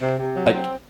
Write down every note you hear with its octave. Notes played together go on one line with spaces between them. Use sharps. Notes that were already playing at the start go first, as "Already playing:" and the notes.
C3
C3
F#3
C4